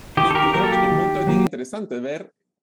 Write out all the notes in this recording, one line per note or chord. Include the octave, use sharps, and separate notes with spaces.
D#3 G4
A4
G4 A#4
F#3 A#3 G4 A#4
A4
G4
D#3
F#3 A#3